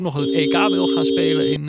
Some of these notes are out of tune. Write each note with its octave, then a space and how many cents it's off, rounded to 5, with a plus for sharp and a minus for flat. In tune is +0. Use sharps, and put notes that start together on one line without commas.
C#4 +0 G4 +0 A#4 -30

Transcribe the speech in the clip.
nog het EK wil gaan spelen in,